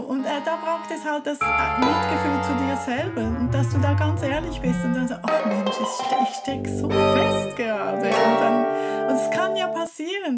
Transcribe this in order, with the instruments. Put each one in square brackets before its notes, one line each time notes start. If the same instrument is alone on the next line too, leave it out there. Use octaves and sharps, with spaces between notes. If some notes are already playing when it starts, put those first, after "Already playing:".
[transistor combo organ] G#3 D#4
[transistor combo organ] D2 C#5 A5 [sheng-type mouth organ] G#4 A4 F5 [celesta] E6 D7
[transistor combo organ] F#2 D4 A#5 [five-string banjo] B4
[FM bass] A2
D#2
A#2
G2
A2
G1
F3
[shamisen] D#4
C#5
C5
C5
B5
C4
G5
[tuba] G1
[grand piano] G3 A4 C#5 [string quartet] G4 D#5 D#6
[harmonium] C#3 G3 [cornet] G4
[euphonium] D3 [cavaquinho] A#4 E5 C#6
[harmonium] A3